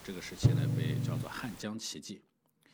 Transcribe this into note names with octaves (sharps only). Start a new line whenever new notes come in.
G2 A#2 C#3 E3